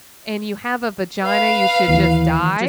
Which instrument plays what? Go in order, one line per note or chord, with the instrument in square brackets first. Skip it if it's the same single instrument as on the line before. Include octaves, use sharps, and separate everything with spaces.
[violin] B4 F5
[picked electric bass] D#2 E3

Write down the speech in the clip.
and you have a vagina, you should just die.